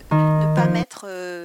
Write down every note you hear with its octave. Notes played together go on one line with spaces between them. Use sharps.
D#3
F3